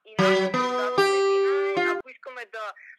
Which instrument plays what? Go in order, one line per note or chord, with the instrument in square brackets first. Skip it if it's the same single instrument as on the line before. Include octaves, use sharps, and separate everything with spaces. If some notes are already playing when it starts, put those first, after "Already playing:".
[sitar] F#3
B3
G4
F4